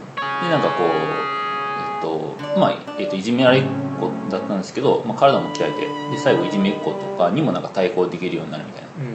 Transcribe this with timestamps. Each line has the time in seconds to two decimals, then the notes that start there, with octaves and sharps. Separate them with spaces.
0.18 G#4 C#5
2.39 D3 D5
2.87 D4
3.46 A2 C#3 F#3 A3 C4 C#4
5.32 D3 B5
6.36 D#3
6.88 G3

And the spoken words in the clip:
でなんかこうえっとまあ、えっと、いじめられっ子だったんですけど、まあ、体も鍛えてで最後いじめっ子とかにもなんか対抗できるようになるみたいな。